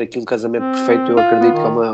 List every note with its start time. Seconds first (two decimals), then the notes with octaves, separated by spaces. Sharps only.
0.56 C4
1.17 F4
1.40 B3
1.53 D#3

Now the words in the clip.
aqui um casamento perfeito, eu acredito que é uma,